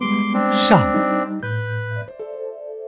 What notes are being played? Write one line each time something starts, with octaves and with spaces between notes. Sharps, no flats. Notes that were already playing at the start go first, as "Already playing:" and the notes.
G3 G#3 B3 C6 D6
C4 D4
G3 D#4
A2 B4 G6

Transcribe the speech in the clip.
上。